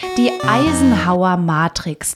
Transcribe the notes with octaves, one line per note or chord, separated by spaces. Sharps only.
F#4
C3 D5
F2 D#4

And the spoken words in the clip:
die Eisenhower Matrix.